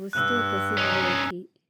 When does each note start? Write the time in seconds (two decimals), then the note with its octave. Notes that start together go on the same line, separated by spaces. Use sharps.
0.13 G2 E6 F#6
0.78 C#4 D#4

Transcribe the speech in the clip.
uz to, ko cilvēki